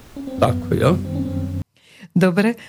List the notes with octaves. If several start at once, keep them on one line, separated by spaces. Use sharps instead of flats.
C#4
C4
F#2 B3
F#2
G3
D#3 C4
C#4
F#2 C4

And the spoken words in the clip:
tako, ja? Dobre.